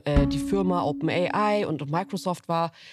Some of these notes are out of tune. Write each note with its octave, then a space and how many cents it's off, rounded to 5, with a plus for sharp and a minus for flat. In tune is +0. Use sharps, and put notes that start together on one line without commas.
C#4 +10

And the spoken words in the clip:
äh, die Firma OpenAI und, und Microsoft war.